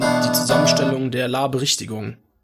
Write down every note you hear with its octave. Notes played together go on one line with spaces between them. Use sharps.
E2 B2 B3 D4 C5
E2 B2 B3 D4 D5
E5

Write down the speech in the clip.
die Zusammenstellung der La-Berichtigung.